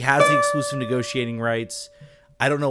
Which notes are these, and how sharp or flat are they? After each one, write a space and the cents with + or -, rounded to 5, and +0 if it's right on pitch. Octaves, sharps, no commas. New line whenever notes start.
D5 -20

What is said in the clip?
has the exclusive negotiating rights. I don't know